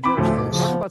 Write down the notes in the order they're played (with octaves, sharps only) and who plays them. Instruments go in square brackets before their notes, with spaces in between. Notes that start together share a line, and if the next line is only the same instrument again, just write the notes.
[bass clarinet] C4 [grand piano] B5 D6
[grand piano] D2 A3 [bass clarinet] A2 [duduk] F3
[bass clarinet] G#2 [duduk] B2 [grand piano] D6
[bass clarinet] C#3 [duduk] F3
[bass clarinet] B3